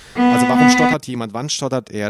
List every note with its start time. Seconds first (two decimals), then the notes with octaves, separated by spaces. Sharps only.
0.16 B3
0.57 B3